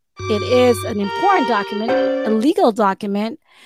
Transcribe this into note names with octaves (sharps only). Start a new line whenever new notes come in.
G2 F#4 D6
G4 A#4
C#4 C5 D5 F#5